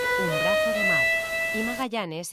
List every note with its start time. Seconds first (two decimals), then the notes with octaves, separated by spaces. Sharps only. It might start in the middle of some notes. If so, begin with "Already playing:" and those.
Already playing: B4
0.30 D#5
0.76 E5
1.21 E5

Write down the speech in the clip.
un brazo de mar, y Magallanes